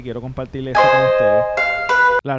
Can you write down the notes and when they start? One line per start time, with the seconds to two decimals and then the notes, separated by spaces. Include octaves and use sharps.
0.75 C5 D#5 G#5
1.57 F5
1.89 B4